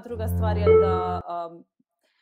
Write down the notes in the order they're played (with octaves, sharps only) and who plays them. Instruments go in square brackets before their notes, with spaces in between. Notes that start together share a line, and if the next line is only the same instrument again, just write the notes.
[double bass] F2
[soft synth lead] A4